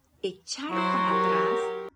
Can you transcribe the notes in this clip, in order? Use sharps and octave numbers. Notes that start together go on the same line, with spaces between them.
F#3 E4 C5
G4 A#4